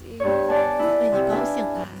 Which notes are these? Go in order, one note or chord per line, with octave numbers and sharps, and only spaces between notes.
G2 C#5
D5 F#5 G#5 A5
E4
C3
D4 B4 E5 F5 G#5